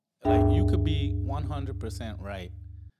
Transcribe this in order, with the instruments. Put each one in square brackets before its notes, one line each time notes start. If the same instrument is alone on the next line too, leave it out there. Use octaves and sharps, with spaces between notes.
[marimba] D2 G2 D4 G#4 E5 G5